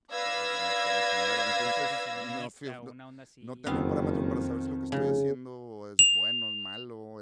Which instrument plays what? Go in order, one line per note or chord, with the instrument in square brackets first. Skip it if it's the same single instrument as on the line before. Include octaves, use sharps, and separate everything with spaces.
[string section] B4 D5 F5 E6 G#6 A#6
[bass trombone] F#1 [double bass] F2 D#3 [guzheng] B3 F5 [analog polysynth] C4
[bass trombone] F1 [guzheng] C#3
[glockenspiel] F7